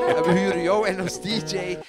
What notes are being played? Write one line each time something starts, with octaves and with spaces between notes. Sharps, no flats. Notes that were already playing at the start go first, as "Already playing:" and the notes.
Already playing: A3 B3
E4
F#3
D#3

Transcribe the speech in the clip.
en we huren jou en als DJ.